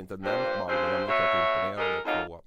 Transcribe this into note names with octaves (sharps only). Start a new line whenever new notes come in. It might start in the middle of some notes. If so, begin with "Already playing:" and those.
G2 A#2 C5
G2 C#3 C4 C5
B2 C#5 E5
G3 G#3 D#4 A4 A#4
F2 G#2 F#3 A#3 D#4 F4